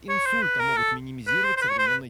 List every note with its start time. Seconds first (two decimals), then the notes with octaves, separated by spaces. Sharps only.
0.09 C#5
0.26 C5
0.42 B4
0.59 A#4
0.77 A4
1.27 B4
1.45 C5
1.57 C5
1.62 B4
1.70 C#5
1.78 C5
1.88 B4